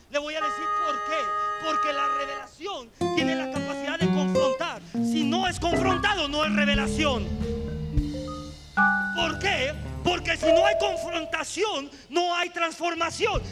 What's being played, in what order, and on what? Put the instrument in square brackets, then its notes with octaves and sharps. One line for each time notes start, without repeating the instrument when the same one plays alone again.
[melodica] G#4 D#5
[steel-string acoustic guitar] F4
C4
C#4
F#3
C5
[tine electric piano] A#3
[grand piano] G2 C3 G#4 E5 B6
C#6 D6 G#6
[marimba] G#3
A4
E2
C5
A3
A#4
D#3
D4
C5
D#6
[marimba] G3 G#5 D6 [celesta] F#6
[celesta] D#5 E5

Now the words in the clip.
Le voy a decir por qué. Porque la revelación tiene la capacidad de confrontar. Si no es confrontado, no es revelación. ¿Por qué? Porque si no hay confrontación, no hay transformación.